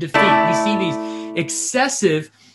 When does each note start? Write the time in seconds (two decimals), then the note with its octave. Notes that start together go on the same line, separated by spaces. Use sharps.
0.14 A3 E4 D5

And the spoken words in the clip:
defeat. We see these excessive